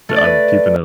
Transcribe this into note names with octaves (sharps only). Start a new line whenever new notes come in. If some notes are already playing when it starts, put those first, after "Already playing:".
A3
D5
B4